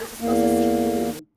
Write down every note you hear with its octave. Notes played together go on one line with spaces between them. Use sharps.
E2 A#3